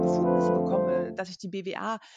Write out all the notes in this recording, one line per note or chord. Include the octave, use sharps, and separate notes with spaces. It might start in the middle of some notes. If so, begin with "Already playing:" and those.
Already playing: F2 D3 F3 A3 C4
B4
C5